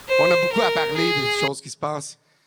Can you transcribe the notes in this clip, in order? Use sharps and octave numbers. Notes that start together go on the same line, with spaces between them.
C5
A#4
G#4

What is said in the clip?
On a beaucoup à parler des choses qui se passent.